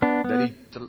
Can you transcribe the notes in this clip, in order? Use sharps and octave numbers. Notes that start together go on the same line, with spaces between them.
B3 D4
B3